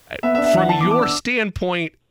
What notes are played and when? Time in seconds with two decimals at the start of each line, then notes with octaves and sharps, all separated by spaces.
0.23 B3 E5
0.35 E5
0.38 D4
0.46 E5
0.53 E3 F#5
0.68 E3 A5
0.80 D6
0.83 B3
0.91 D6
0.99 D4 E6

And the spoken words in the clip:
From your standpoint,